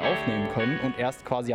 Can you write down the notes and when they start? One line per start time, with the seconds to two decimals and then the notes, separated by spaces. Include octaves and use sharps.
0.01 D3 A3 E4 G4 C#5
0.59 B3 F#4 C#5